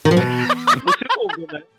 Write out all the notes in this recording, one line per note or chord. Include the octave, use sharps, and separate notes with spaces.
D#3
F3
B2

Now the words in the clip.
no segundo, né?